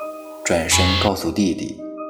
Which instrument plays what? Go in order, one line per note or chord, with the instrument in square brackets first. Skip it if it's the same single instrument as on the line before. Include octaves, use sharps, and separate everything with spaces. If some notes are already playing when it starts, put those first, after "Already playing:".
[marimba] F2 G#5 B5 [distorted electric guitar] C#3 F#3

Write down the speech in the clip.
转身告诉弟弟